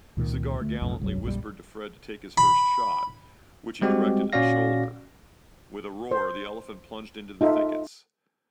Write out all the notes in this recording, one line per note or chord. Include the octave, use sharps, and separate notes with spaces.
C#2 A#2 D#3
D2 A3
B1 F2 A2
F1 C2 G2 F#3
A#1 F2 C#3 G3
B5
G3 G#3 C4 F#4 G4
A#2 C#4 F#4 D5 F5 A#6
C5
D#4 F4 A4 E5